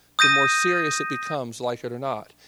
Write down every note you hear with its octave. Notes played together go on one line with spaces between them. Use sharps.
D#6 G6 A#6 D#7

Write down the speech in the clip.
the more serious it becomes, like it or not.